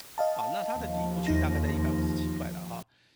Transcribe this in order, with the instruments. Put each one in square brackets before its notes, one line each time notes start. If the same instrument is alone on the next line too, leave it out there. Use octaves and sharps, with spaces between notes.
[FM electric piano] D#5 F5 A5
[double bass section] D#2 F3
[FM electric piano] E2 D#4 A#6